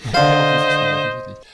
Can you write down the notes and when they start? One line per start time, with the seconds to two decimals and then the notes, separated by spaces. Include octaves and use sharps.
0.14 D3 C5 D#5 F5